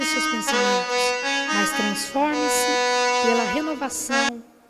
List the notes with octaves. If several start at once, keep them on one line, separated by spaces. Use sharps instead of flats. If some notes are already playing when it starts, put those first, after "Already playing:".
Already playing: D#4
C#4
B3
B3
C#4
D#4
C#4
B3
C#4